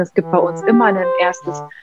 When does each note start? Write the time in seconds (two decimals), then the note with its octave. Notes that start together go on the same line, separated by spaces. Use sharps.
0.17 E3
0.62 G4
1.02 C5
1.44 D3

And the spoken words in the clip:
Es gibt bei uns immer ein erstes,